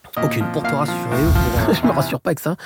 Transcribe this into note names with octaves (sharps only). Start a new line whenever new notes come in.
A#2 D#5
F3
A#2 F5
F3
A2
F3
E2
C3 E3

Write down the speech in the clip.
aucune? pour te rassurer ou pour. euh, je me rassure pas avec ça.